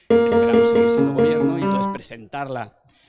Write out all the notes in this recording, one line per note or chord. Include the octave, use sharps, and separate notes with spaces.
A#3
A#3
A#3
A#3
C#3
A#3
C#3
G3